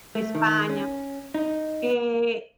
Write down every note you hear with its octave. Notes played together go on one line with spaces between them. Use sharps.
A3
D#3
C#4
D#4